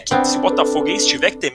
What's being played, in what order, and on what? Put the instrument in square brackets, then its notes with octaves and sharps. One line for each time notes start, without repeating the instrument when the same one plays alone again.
[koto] B3 C4 [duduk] D4
[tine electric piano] A4 B4